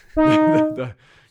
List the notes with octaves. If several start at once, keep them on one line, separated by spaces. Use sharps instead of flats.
D#4